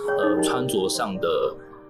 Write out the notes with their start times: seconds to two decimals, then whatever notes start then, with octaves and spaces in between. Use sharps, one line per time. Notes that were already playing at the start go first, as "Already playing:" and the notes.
Already playing: G#4
0.08 C#5
0.23 D#4
0.39 D#4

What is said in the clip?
呃穿着上的